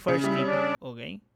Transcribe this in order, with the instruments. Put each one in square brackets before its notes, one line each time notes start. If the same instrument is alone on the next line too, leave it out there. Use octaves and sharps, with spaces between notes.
[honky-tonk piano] C#3
[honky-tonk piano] G3 [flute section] E4 E5
[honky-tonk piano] C#4
[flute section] D4 D5
[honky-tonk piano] C#4